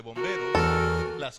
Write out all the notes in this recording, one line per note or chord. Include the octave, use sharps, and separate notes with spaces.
F#4 A#4
E2 E3 A4 F6